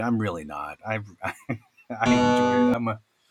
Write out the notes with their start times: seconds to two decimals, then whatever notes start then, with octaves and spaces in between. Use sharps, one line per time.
2.06 B2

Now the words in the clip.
I'm really not. I've I enjoyed it. I'm a